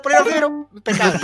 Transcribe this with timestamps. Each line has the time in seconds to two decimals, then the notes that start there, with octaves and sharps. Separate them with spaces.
0.13 F#5
0.19 F#4
0.25 A#4
0.31 E4
0.37 D4